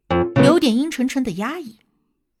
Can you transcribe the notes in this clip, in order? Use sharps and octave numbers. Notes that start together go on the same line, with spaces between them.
F2
C#3 F#3 B3